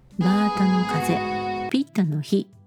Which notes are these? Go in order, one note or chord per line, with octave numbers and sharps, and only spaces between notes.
B3 G#4
G#2
B3 F#4
G#2